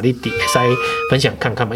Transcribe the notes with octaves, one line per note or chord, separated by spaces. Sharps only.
G4 A#4
D5 C6
A#4 D#6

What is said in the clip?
你底再分享看看嘛。